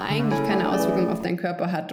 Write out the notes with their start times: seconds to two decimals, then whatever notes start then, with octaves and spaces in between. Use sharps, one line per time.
0.10 D3 A3
0.19 C#3
0.24 D3
0.31 E4 A4 C#5 G#5
0.37 C#3
0.51 D3 A3
0.65 D3
0.72 C#4 G#4 D5
0.79 E3
0.93 A3